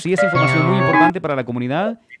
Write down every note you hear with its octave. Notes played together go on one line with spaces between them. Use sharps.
D5 F5
C3 C#6
C#5
D#4 G#5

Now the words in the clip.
sí es información muy importante para la comunidad